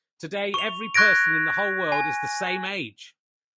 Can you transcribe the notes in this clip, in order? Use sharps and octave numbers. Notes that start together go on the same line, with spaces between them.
C#6 F7
C#6 F#6 G#6 A#6 D7
G#5